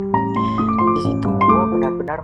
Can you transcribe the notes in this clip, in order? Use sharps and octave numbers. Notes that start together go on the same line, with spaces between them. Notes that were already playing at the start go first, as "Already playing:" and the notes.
Already playing: G3
A1 A#5
A2 C6
A3 D#6
D6
F3 C6
D6
A1
G2
C6
A3 D6
F3